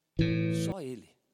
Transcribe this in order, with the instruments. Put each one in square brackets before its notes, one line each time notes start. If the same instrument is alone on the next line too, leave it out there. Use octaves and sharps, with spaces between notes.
[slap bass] A2 E3